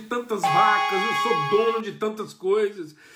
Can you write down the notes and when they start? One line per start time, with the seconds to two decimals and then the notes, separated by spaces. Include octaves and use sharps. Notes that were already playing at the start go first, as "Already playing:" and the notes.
0.44 G#4 G5 C#6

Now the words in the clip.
tantas vacas, eu sou dono de tantas coisas.